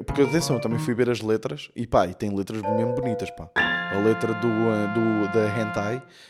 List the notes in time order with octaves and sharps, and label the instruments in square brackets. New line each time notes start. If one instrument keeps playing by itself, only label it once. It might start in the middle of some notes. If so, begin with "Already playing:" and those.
[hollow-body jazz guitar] C#3
A#4
C#3
D5
D#3
[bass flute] B4 [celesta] C5 D5 A5
[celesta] F5
[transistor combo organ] F3 F4 [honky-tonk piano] G#6 A6 F7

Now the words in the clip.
Porque atenção, eu também fui ver as letras e pá, e tem letras mesmo bonitas, pá. A letra do, eh, do, da Hentai